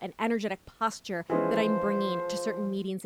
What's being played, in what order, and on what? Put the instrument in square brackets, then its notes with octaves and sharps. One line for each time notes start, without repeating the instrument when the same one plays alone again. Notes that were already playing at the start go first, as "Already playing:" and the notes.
[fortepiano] E3 G#3 C#4 [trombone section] F3 C5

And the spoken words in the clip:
and energetic posture that I'm bringing to certain meetings